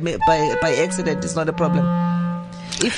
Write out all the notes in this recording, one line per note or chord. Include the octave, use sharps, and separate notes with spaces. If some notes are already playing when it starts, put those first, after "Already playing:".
A5
B4
F#3
F3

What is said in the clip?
by by accident is not a problem? If